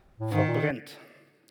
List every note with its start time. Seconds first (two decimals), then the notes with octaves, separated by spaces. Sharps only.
0.20 A2
0.32 G#2 D#3
0.48 A#2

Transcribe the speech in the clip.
verbrennt.